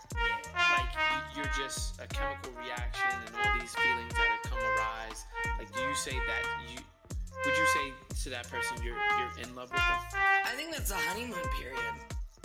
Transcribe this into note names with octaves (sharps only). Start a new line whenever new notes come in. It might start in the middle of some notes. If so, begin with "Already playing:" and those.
A#4
F4
D#4
D#4
C#4
D#4
G4
G#4
A#4
A#4
C5
A#4
C5
A#4
C5
A#4
G#4
F4
G4
A#4
C5
A#4